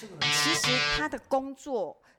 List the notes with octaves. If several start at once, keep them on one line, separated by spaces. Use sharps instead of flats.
D3
D3